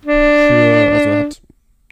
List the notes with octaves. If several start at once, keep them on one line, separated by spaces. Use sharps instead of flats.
D4